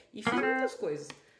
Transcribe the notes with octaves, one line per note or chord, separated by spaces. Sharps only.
A#3
B3
C#4
C4